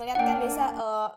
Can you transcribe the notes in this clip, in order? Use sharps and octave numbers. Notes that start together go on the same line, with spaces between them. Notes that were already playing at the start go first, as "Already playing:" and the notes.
A#3 D4 F#5 G5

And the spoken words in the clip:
ngelihat kan biasa eh,